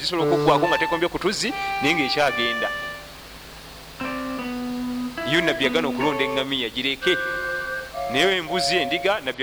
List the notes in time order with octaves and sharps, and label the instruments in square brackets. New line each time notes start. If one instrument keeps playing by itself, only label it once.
[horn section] D3
A5
[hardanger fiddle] G4
D5
[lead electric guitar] C4 D5
B3
E4
B3
A4 C#5
[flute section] C5 D6 F#6 G6
C#5 E5 F5 D6
C#5 F5